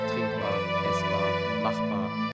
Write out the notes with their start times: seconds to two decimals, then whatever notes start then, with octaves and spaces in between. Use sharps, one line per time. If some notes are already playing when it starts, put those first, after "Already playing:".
Already playing: A2 E3 A4 C5
0.40 F#2 E3 B4 D5
1.47 A2 E3
2.00 B4 D5